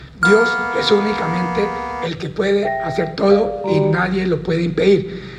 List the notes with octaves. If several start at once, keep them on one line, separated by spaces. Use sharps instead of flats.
A#3 B3 F6
E5 G5 A#6
G#4 D5 F5
G3 F#4 A#5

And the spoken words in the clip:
Dios es únicamente el que puede hacer todo y nadie lo puede impedir.